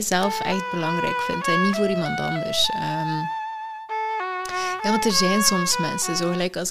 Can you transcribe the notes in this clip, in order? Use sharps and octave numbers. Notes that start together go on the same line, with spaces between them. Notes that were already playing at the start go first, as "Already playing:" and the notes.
A4
B4
B4
C#5
E5
F#5
E5
A5
A4
F#4
F#4
A4
C#5
B4
F#4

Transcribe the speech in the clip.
zelf echt belangrijk vindt en niet voor iemand anders. Um, ja, want er zijn soms mensen, zo gelijk als